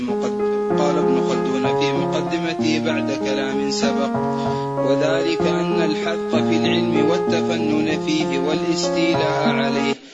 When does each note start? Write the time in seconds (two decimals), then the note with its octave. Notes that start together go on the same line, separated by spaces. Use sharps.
0.08 G#3
0.39 G#4
0.70 F3
1.02 G#3
1.33 G#4
1.64 C#3
1.96 F3
2.26 F4
2.59 A#2
2.89 D#4
3.20 G#3
3.52 G#3
3.83 A#3
4.14 C#3
4.45 C#3
4.77 C#4
5.07 G#4
5.40 F3
5.71 G#3
6.02 G#4
6.33 A#2
6.64 F3
6.95 G#4
7.27 A#2
7.58 G#3
7.89 F3
8.20 F3
8.52 F3
8.83 C#4
9.14 C#3
9.45 A#3
9.77 G#4